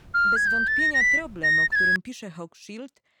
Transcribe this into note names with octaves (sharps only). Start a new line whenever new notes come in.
F6
G#6
G6
A6
A#6
A#6
B6
A#6
A6
G#6